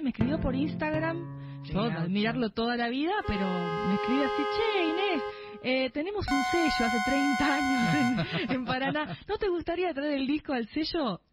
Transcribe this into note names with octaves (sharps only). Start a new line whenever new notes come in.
A2 C3 F3 A3
C#3
G#4 C5
F#5 C6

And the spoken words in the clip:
Me escribió por Instagram, yo admirarlo toda la vida, pero me escribe así, che, Inés, eh, tenemos un sello hace 30 años en, en Paraná, ¿no te gustaría traer el disco al sello?